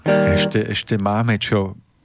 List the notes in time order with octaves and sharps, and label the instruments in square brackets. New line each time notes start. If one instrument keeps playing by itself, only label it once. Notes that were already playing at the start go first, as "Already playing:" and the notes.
[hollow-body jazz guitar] D#3 G3 A#3